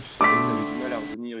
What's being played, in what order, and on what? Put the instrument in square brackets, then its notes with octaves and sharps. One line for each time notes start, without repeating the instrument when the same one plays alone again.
[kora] D3 A3 C4 [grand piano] D6 B6